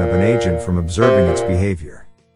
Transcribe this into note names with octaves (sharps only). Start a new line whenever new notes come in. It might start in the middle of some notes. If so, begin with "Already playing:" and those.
Already playing: A#2
C3
A#2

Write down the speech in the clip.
of an agent from observing its behavior.